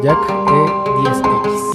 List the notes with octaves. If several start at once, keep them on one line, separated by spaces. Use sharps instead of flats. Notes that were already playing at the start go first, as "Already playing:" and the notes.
Already playing: G#3 G4
A#3 C6
G3
G3 C6
G3
G#3
C4
G#3 C6
G#3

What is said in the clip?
Jack E E10X.